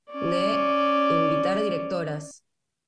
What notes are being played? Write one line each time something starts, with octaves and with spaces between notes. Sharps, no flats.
C#4 D5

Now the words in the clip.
de invitar directoras.